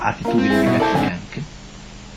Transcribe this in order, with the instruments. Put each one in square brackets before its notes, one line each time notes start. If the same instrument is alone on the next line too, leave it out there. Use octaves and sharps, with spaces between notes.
[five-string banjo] A#3 F4 [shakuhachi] C#4
[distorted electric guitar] C4
[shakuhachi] E4 [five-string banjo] G#4
[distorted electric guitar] B2 [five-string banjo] F#4 E5
[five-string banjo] A4 A5 [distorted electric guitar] C5 D5
[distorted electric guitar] D3 C4 [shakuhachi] D4 [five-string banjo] G#5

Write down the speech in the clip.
attitudini negative anche.